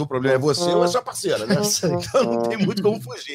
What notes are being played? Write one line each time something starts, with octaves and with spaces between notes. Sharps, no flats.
C3
F3
G#3
F3
A#2